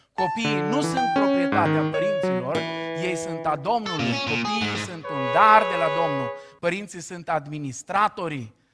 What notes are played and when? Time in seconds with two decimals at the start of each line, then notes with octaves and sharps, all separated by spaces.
0.18 A5
0.45 D3
0.84 E3
0.97 G5
1.16 C#4
1.52 G#2
1.65 D#3
1.94 C#5
2.23 F#3
2.55 E3
3.86 A4
3.99 A#2
4.12 C#4
4.27 A#2
4.45 G#4
4.61 G#2
4.75 G#2
5.05 G#4 B4 C#5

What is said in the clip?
Copiii nu sunt proprietatea părinților, ei sunt a Domnului. Copiii sunt un dar de la Domnul. Părinții sunt administratorii